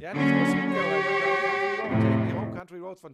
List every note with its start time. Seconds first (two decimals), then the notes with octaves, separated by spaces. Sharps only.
0.14 D3 F#3 A#3 C#4
0.72 G4 C#5
1.89 F2 A2 C3